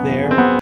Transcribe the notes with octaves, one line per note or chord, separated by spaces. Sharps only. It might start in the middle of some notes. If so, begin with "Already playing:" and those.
Already playing: F#2 B3
G#1
C#3
C4
B3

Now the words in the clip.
there.